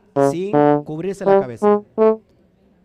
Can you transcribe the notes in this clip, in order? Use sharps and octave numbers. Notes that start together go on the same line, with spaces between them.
C#3
D3
G3
G#3
A3